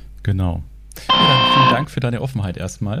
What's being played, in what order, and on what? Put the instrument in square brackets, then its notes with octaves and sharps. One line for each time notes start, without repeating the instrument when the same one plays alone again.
[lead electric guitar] B1 C5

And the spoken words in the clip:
Genau. Ja, dann vielen Dank für deine Offenheit erstmal.